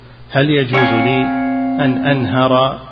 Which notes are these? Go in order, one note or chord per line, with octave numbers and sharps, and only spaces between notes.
C4 C#5 E5 F5 G#5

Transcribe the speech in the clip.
هل يجوز لي أن أنهر